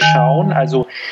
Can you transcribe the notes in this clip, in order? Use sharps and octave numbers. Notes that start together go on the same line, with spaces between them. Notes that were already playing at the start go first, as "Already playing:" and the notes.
D#3 G#5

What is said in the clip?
schauen. Also